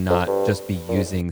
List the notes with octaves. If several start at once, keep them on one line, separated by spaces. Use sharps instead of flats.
F2
G2
A#2
G#2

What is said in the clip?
not just be using